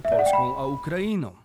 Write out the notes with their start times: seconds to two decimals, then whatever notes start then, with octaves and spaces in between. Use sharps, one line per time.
0.05 E5
0.12 D5
0.19 F#5
0.26 G5
0.33 B5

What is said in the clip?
Polską a Ukrainą.